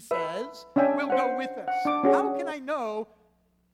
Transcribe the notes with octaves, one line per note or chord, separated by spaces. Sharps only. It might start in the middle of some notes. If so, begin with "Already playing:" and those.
B4 E5
C#4 D4 E5 G5 G#5
C5 F#5
F#5
D4 D6
C#4 F#4 G#4 C#5